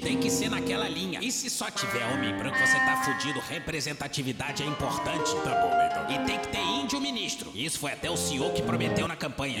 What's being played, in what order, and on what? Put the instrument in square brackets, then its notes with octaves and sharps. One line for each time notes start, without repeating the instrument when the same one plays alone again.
[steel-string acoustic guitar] D#2 A#2 C#3 E3 C4
[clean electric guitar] G3
G2
C4
C#4
[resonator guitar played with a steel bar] G#3
D5
G2
D#4
A#4
G4
F5
F5
G#3
C4
G#4
G2
[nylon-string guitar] F2
G#4 C5 F5
E2 A#2 D#3
G#2 F3 F#3 D#5